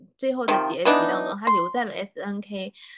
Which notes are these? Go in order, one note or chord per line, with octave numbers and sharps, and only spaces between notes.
C3 D#3 F3
E3 B3 D4 D#4
C6